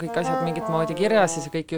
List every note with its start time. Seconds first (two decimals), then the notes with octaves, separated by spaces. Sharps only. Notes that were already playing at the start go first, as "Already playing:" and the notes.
0.06 A#3
0.24 C4
0.42 A#3
0.60 A3
0.88 F3
1.15 E3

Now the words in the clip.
kõik asjad mingit moodi kirjas ja see kõik